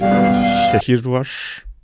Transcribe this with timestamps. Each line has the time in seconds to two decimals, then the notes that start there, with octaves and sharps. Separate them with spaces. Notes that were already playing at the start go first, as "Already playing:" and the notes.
Already playing: B2 G3 F5
0.11 B3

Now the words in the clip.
şehir var.